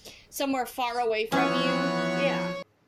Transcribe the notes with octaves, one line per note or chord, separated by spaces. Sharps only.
E3 F3 B3 C#4 C#5 C#6